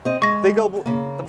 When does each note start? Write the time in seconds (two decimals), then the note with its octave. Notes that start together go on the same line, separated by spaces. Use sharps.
0.05 C4 D#5
0.22 G#3 C#6 A#6
0.86 C#3 A#3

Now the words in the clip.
tai galbūt,